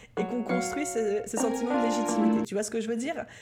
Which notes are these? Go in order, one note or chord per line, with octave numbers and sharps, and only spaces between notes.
F#3
F#3 F5 C#7
C4 A#4 G#5 A#5
D4 F4
A3 A#3 E4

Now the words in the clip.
et qu'on construit ce, sentiment de légitimité. Tu vois ce que je veux dire?